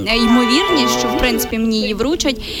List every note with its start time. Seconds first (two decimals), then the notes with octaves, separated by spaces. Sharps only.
0.12 G4 A4 F#5 B5 D6
0.68 B2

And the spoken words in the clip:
ймовірність, що в принципі мені її вручать,